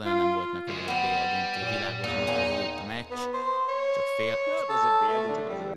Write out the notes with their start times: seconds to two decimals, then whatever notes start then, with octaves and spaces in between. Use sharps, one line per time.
0.05 F4
0.68 D2 G#3
0.88 G3 B3 C4
1.61 A#2
2.04 E2 A#2 D#4
2.27 A#3 C4 G#4
3.10 B3
3.33 C5
3.68 C#5
4.69 A4
5.08 A3
5.28 D3
5.49 G3